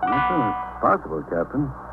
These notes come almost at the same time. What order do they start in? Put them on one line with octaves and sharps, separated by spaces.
F#5 D6 B5 F#6